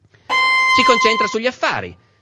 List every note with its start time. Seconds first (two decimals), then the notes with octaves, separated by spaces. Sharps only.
0.29 C6